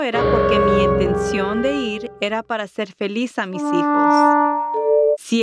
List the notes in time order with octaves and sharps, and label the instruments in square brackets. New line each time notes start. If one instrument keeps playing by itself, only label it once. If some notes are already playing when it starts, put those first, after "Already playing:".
[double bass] C2 F2 [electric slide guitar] G#4 A#4 D5 [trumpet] C#5
[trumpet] G4
[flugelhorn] D4
[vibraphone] A#5
A4 D5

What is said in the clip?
era porque mi intención de ir era para hacer feliz a mis hijos. Si